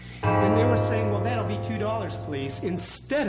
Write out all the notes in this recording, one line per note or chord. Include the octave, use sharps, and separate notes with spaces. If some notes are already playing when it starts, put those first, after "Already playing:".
F2 G#2 B5 E7